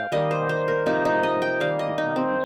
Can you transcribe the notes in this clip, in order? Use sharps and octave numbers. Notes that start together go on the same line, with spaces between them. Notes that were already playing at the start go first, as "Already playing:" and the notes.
Already playing: F5 G5
D#3 G3 A#3 D#5
C5
C5
A#4
C3 F3 A#3 D#4
D#4
D#5
G5
D#3 G3 A#3 F5
D#5
D#4
C4